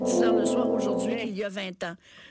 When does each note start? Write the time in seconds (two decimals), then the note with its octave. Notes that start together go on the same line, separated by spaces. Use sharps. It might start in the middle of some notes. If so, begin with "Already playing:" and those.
Already playing: E2 B2 A3 C4
0.11 F4
0.40 E4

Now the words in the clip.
10 heures le soir aujourd'hui Oui. qu'il y a 20 ans.